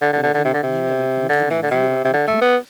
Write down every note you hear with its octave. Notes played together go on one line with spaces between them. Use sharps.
D3
D3
D3
D3
C3
D3
C3
D3
E3
D3
C3
C3
D3
A3
B3